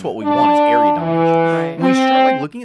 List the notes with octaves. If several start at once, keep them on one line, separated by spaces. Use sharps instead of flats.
D4
E3
C4